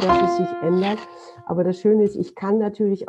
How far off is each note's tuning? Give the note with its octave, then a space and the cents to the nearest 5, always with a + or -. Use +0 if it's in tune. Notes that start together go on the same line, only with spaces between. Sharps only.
F4 -5 C6 -10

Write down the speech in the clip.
dass es sich ändert. Aber das Schöne ist, ich kann natürlich